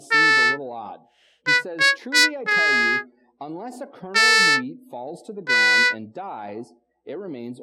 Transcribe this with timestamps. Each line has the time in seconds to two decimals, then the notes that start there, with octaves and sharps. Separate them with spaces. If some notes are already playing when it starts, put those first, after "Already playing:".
0.12 A4
1.47 B4
1.80 C#5
2.14 B4
2.47 G#4
4.16 A4
5.49 B4